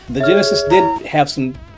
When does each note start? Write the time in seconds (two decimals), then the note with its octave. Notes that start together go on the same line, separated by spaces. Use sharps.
0.20 G#4 C#5 E5 F6
0.71 E4 A#5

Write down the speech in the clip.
The Genesis did have some